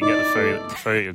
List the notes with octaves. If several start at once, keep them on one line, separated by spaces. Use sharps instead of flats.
D#4 D5
A3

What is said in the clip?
can get the ferry, ferry